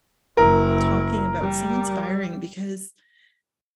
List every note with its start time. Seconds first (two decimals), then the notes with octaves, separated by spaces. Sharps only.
0.37 F#1 E4 A#4
1.41 G3